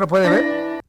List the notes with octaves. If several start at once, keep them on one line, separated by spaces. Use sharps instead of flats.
E3 D4 A#6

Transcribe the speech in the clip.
lo puede ver?